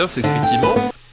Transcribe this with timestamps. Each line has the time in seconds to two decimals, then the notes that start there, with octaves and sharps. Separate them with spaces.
0.24 D3
0.43 G5
0.63 B4
0.76 B3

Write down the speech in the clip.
à l'heure, c'est qu'effectivement,